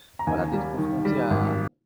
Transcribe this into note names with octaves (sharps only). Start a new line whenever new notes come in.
A#5
D#2 G#5
G3
D#3
G3
G#1